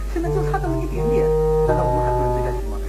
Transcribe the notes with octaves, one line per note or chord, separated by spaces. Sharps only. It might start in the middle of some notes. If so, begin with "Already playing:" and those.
D3
C3
D#3
B2